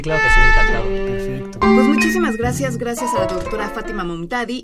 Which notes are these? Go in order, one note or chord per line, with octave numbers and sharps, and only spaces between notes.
A4
G3
A3 G4 C6
A#6 D#7
F2 C#3
D#4 A#5 B5
E4 C#5
C5
C#4 F4 A4
F4